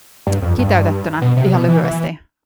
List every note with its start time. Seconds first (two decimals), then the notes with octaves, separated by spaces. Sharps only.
0.27 G2
0.42 F2
0.58 G2
1.22 B2
1.37 C3
1.53 B2
1.68 E3
1.84 E3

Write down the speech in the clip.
kiteytettynä ihan lyhyesti